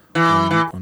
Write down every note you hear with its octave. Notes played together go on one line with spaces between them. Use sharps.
E3
E3